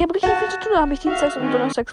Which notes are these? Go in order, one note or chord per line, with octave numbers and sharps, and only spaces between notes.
F#4 A5
F#4 E5 F5
D#3 C4 C#4